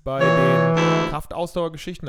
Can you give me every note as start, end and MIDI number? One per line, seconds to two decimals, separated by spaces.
0.19 0.68 46
0.19 1.03 52
0.19 0.68 73
0.76 1.07 38
0.76 1.07 44
0.76 1.07 64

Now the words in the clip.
bei den Kraftausdauergeschichten,